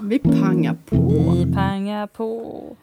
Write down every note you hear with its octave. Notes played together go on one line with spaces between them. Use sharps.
E3 A#3 C#4
F2 C3 E3 A3